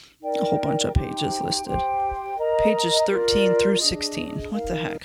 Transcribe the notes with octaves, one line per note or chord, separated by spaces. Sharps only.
D#4 A#4 D5 G5
D#4 G4 C5 G5
G4 C5 G5
A#4 D#5 A#5
F4 A#4 D5
D4 G#4 D#5
D#4 A#4 F5